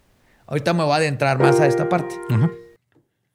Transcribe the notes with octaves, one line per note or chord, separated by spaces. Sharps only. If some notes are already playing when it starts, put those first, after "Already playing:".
F4 G4 A#4